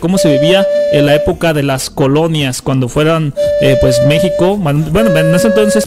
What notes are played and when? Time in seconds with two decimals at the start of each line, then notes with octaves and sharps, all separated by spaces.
0.15 D5
3.37 D5
4.98 C#5